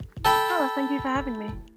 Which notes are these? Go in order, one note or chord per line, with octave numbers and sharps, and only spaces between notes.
A4 G5 B5